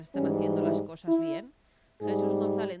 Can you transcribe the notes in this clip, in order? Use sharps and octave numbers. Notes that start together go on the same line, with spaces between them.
G#2 E3 G3 C#4
E4
E4
G#2 G3 G#4